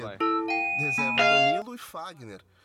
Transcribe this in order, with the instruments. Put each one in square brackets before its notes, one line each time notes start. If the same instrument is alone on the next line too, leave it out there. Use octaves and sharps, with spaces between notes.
[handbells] E4 A4 A5 [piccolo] E6
[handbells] F5 G5 [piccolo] D#7
[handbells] A#3 G#5 B5
[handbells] G#4 D#5 [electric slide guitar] F5